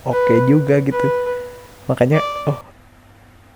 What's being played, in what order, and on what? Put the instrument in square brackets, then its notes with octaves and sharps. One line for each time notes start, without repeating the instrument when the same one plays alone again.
[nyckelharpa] B4
B4
D5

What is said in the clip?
oke okay juga gitu. Makanya oh